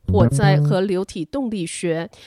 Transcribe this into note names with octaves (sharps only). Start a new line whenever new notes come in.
F#2
A#2
C#3
D3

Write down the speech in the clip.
火灾和流体动力学、